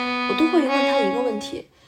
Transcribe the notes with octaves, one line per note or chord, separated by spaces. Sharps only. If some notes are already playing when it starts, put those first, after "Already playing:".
Already playing: B3
C#4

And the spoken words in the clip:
我都会问他一个问题。